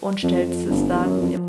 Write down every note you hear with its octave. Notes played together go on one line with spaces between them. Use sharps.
F2
F2
G1
E2
F#2
F2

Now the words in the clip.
und stellst es dann im